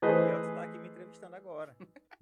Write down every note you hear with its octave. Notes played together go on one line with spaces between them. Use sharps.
E3 A3 G#4 B4 C5 D#5